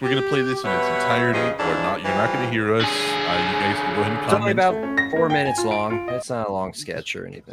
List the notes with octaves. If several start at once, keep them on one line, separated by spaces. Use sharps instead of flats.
G4
B2 G3 B4 C#5 E5 F#5
G2 C#3 F3 G#4 D#5
G#2 F3 C#4 D4 E4 A4
E3 F3 G3
D3 G#4
A3
C#4
A#6
A#3
G5
G#5
F4
D7
F4
D#5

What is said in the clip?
We're gonna play this in its entirety. We're not. You're not gonna hear us. Uh, you guys can go ahead and comment. it's only about four minutes long. It's not a long sketch or anything.